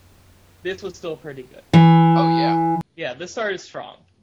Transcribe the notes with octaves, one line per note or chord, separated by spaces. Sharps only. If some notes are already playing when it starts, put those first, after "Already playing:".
E3